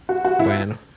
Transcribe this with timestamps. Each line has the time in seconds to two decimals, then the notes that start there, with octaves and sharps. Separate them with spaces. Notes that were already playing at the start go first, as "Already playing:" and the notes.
0.09 F#4
0.25 F#4
0.39 E4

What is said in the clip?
bueno,